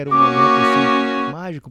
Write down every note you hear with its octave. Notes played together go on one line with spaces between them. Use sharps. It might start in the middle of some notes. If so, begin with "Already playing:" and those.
A#3 C#4 F#4 D6